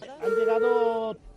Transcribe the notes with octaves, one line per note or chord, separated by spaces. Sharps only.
A4 A#4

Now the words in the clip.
Han llegado,